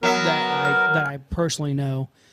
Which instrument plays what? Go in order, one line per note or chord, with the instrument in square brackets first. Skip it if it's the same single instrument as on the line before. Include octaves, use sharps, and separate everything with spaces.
[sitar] F#3 E5 [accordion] B3 A#4
[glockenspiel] F6